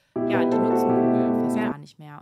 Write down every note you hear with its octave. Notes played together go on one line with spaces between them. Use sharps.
B2 E4 G4
B2 G4 B4
A3 A4 C5
A3 F#4 A4
B2 E4 G4
A3
A3
A3